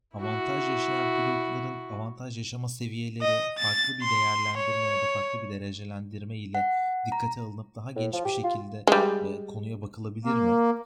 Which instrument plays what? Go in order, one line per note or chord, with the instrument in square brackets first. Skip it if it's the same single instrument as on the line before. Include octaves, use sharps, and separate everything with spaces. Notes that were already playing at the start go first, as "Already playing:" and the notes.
[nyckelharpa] E4 F#4
[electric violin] D#5
A6
C6
C#5
[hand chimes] F#5
A#5
[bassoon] A2
F3
G4
F4
[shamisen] G3 G#3
[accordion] A#3